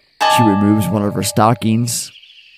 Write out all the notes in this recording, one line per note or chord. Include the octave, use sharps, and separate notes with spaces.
D5 D#5 G#5 A5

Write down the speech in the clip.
she removes one of her stockings.